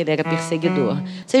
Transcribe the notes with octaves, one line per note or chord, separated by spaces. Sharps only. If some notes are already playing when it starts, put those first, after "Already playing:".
E3
F#3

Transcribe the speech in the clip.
ele era perseguidor. Vocês